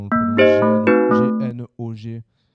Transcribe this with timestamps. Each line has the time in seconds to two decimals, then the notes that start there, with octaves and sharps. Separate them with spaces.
0.12 A#3
0.37 D#4 G4 C5 D#5
0.62 A3
0.87 C4 D#4 F#4 B4
1.11 A3